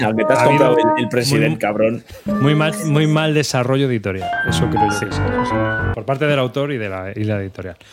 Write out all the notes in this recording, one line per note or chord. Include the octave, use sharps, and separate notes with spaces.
D#4
G#3 D5
F5
G6
E2
D#3
G#5
F6
G1
B3
B5
A2
F#6
F#1